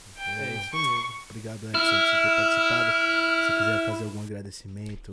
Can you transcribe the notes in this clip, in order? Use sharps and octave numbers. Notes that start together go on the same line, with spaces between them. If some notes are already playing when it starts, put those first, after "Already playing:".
G5
C#6
E4 F6